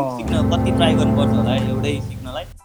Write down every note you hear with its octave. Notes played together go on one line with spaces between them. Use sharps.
D2 G2 A#2 A3 C4